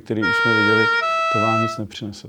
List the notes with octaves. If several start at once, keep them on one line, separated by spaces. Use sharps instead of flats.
A#4
E5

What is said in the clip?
které už jsme viděli, to vám nic nepřinese.